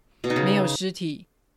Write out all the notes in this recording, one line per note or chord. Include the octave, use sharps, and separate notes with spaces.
B2
D#4
C#3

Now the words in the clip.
没有尸体，